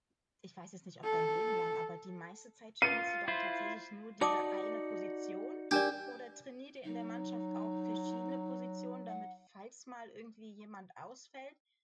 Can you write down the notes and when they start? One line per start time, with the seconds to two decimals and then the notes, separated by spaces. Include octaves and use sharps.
1.04 A4
2.82 F4 F5 C#7 D#7
3.28 E4 F4 C5
4.21 D#4 F#4 D5 A5 D6 D#6
5.71 D4 G4 A#4 D5
6.84 F#3 D#4
9.08 F#5